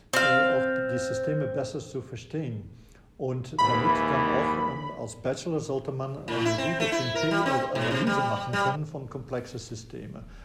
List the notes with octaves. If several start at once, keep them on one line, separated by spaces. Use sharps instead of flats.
C4 F5
D#2 G#2 E3 B5
A2
E4
C4
A3
E4
A#4
G3
C4
G#2
C3
G3
G3